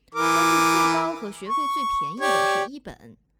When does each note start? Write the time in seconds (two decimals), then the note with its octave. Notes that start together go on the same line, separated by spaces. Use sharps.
0.15 E3 A#4 D6
1.48 C#6
2.20 G4 C#5 D5